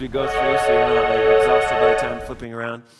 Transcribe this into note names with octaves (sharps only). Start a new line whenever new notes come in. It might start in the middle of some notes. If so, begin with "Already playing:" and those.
A4 C#5 D#5 F#5